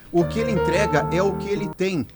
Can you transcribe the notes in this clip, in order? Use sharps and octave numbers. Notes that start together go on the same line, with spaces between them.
D#2 D5
C5
D#2
A#4
D#2 A4
D#2
G3
D#3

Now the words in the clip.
O que ele entrega é o que ele tem.